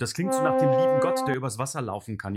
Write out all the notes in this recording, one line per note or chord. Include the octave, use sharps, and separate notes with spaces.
C4